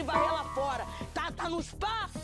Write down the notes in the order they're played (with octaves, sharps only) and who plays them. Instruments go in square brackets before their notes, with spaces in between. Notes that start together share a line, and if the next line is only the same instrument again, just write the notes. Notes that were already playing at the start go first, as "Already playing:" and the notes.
[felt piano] E5 A#5 B5 C#6 D6